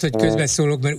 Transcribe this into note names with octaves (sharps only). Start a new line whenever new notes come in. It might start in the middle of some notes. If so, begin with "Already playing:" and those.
A2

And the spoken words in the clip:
hogy közbeszólok, mert